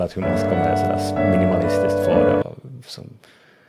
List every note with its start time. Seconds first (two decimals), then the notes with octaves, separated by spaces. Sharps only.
0.22 G2 D3 A#3 C#5 E5
0.48 E5
0.53 D5 F#5
1.16 G2 D3 A#3 C#5 E5
1.63 B4 D5
2.02 C#5
2.11 G2 D3 A#3 B4 D5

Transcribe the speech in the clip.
att hur man ska med sådär minimalistiskt få det att